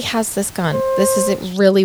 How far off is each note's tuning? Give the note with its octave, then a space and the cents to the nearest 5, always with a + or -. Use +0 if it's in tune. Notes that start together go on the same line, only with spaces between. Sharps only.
C5 +20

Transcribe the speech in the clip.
has this gun. This is really